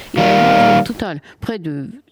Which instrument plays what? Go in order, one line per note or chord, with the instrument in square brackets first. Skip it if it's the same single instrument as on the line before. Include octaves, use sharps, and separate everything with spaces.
[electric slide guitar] D#3 G3 A#3 [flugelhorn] F5